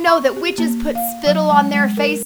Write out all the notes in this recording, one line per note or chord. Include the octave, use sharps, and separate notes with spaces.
C#6
G4
A#3
F5
F#3
G#3
G#3
A#4